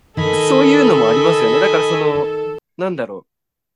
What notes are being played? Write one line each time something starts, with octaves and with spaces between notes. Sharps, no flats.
D#3 A4 D#5 G#5 B5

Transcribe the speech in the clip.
そういうのもありますよね。だからその、なんだろ